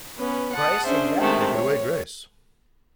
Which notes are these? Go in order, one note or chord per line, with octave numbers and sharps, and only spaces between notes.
B3 C#4 B4
F#5 A5 D#6
C#4 D4 G#4 C5 E5
C3 D#3 G#3 A3
C#5